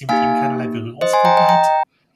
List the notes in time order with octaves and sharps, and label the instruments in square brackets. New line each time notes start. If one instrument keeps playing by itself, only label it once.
[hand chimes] A#3 D#4 G4 F5 G#5
C5 D#5
G#5 C6
G5 A#5
D#5 G5
G5 A#5